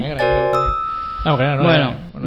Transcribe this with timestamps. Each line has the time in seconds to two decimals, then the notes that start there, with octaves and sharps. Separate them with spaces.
0.19 F#4 A#4 C5 D5 G#5 A6
0.53 D#6 E6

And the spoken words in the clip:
negra, mira boca negra. No, boca negra, no, Bueno, no, no.